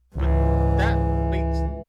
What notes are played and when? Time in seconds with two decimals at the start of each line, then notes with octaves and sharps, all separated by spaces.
0.16 C#2 G#2 E3